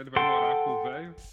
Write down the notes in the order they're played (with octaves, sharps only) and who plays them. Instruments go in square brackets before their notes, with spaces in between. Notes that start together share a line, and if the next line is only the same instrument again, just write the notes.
[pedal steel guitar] A4 F#5 G5 C6